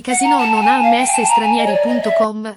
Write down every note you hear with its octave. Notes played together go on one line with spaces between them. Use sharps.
F#5
A#5
A5
A5
G#5
F5
G5
G#5
A5
A#5
G#5
D#5
C#5
D5
D#5
E5